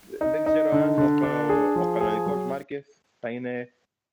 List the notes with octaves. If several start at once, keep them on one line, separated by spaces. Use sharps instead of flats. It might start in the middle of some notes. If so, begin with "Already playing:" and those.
D#4
D#4
D3
D3
D4
G#4
F3
G#4
F#3